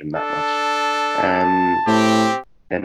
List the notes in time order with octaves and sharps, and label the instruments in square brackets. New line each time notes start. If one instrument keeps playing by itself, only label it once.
[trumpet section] D4 A4
[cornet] A5
[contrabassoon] A2 [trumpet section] C4 G4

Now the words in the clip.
him that much. And then